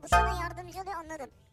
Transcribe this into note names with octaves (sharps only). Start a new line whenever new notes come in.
B1 F5 A5 D#6 G6